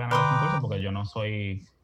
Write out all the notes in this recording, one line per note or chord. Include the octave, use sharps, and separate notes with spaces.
D3 B4 G5 A#5 C6 D6 D#6